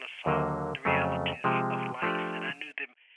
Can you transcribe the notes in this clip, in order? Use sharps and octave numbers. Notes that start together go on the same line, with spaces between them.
D#2 D3 F#3 A#3
F2 C#3 F#3 A3
C3 F3 G#3
F3 A3 D4 G4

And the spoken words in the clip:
of saw the realities of life. And I knew that